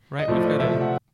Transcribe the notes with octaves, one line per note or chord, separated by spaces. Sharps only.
D#5
A2 F3 A3 D5
C3 F3 A3 E5
F#5